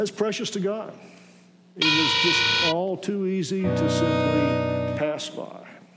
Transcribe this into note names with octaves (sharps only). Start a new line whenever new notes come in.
A#4 B4
F#2 B2 D4 D#4 B4